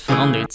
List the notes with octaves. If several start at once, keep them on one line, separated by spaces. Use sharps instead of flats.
C#3 E3 A3 G#4